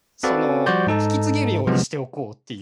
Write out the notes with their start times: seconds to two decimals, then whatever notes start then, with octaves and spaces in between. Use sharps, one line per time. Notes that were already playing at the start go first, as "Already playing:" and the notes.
0.23 C4 F#4 A4 B4 D5 F5
0.66 F3 G3 F#4 C5 D5 G6
0.87 G#2 D#4 A4 A5
1.67 C3 F3 F#3 G#3 B3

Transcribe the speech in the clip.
その、引き継げるようにしておこうっていう。